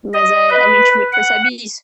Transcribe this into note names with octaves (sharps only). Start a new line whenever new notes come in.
D#5
B4
F#5